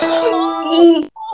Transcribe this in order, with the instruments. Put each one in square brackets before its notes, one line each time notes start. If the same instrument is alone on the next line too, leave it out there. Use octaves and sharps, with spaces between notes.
[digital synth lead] E4 [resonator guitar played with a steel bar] E5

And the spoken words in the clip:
E